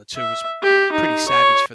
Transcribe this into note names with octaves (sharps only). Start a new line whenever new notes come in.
E5
G4
D#4
C#5